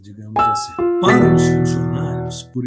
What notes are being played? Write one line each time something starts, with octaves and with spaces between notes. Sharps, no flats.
G#5 E6
F4
B2 G#3 A6 B6
E2 B2